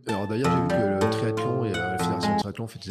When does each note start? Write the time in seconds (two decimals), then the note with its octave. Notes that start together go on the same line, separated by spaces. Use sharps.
0.09 A5
0.44 F2
0.69 G3
1.01 A2
1.37 F4
1.74 F#5
1.99 F2
2.23 G#3